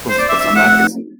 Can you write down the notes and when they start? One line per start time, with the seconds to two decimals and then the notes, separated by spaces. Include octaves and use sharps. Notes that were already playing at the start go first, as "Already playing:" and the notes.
0.09 C5
0.19 D5
0.29 E5
0.41 E5
0.56 F#5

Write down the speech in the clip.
con sus personajes.